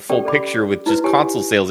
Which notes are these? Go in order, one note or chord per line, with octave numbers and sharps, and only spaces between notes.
C#4 G4 A4 D5 G5
A4 D5 B5 D6
D#4 E4 F#4 B4
G4 C#5 G#5